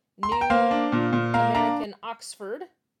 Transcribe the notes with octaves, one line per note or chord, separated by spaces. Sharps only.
C6
A#5
G5
A#3 C5 F5
D4
A#2
A#2
A#3 F5 A#5
D4 F5 A#5